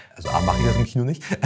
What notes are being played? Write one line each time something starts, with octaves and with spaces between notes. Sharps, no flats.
B1 D5 B5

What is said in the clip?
Also A, mache ich das im Kino nicht.